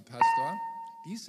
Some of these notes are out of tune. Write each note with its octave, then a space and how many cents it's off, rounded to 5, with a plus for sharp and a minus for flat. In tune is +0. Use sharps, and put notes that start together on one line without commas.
A#5 -30